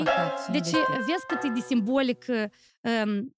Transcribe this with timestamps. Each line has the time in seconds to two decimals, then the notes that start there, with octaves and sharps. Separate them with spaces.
0.06 C4 C#4 E5 F5
0.74 C5
1.29 B2